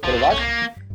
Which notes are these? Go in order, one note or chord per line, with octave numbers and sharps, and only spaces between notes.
F3
A#2
A3
C#4
A#3